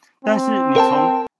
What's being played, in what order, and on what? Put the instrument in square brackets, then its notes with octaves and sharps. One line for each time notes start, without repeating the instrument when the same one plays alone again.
[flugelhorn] C4
[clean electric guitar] A#4 G5 A5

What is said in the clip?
但是你从